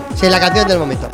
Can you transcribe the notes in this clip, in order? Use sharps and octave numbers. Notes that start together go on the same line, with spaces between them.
F#4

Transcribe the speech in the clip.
Sí, la canción del momento.